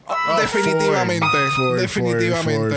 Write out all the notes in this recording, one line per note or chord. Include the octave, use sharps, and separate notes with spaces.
B5 E6
A#4
D#6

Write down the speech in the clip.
Oh, definitivamente. Ford, Ford, definitivamente.